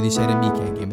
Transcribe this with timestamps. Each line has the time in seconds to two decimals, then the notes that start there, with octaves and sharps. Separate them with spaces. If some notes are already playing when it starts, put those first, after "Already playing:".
Already playing: A3
0.15 B3 E4
0.45 G#3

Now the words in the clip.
di serie B che è Game